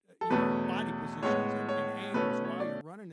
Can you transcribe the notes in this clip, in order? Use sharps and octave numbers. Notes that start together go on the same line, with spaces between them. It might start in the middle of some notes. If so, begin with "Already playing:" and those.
A4
E2 B2 A3 C#4 B4
A2 G#3 B3 C#5
C#5
B2 A3 C#4 B4
B4
C#5
D5